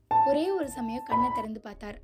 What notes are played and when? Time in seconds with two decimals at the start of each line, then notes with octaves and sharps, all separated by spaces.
0.11 A5
1.12 B5